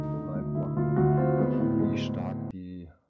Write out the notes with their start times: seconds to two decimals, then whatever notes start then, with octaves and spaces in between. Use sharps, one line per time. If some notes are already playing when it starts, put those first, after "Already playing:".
Already playing: D2 D3 D#4
0.14 D3
0.35 D2
0.55 D3 E4
0.77 D2 F4
0.96 D2 F#4
1.17 C4 F4
1.38 G#3 B3
1.60 A2
1.80 G#3